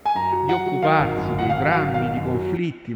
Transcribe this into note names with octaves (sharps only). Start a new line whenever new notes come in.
G#5
F#2 A#5
F#3
F#3 F#5
F#3
D#3 F5
G#1
F#2
G#1
F#5
G#1 F5
F#3
F5
G#1
F5
D#3
F#2
F#3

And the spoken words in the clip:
di occuparsi dei drammi, di conflitti